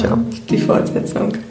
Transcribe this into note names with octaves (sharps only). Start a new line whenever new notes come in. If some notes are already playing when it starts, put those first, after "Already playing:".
D3 F3 D#4 F4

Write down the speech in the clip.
Ja. Die Fortsetzung.